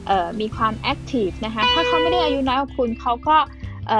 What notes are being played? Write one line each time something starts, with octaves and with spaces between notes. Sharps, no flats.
B4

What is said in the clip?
มีความแอคทีฟนะคะถ้าเขาไม่ได้อายุน้อยกว่าคุณเขาก็